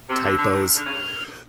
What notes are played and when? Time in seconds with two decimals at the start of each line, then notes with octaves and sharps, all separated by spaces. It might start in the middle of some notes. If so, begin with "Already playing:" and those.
0.10 C3 E6
0.24 D3
0.38 D3
0.52 D#3
0.66 F6
0.76 D3
0.86 C#3
0.95 G2